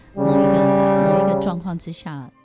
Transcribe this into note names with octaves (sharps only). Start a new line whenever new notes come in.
C#3 G3